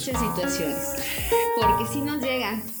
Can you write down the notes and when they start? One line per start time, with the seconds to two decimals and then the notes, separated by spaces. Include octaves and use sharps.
0.14 E2
0.43 C#4
1.32 A#4
1.62 A#2
2.23 D#5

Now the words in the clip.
muchas situaciones. Porque si nos llega,